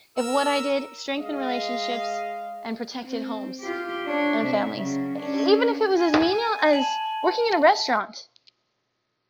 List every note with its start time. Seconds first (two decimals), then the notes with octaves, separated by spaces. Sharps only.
0.17 A#4 E6
1.19 G#3 D#5 F5
3.05 C4
3.61 F4 G4
4.07 D4 C#5
4.44 C3 E5
4.76 C#3 F#3
5.15 C#4 D4
5.96 G#5
6.73 A5 F#7